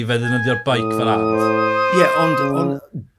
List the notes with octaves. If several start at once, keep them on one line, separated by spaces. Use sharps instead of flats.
G#5
A2 D#6
C5
C#3